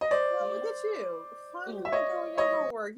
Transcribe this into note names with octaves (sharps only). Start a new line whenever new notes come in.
D#5
C5 D5
E5
C#5 D#5
C#5 D#5